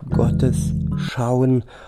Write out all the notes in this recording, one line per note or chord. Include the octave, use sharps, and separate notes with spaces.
G1 F2 C#3 E3 G#3
D3 F#3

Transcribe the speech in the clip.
Gottes schauen.